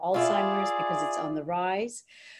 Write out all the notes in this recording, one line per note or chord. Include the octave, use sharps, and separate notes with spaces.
E4 F4 G#4 D5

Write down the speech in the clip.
Alzheimer's because it's on the rise.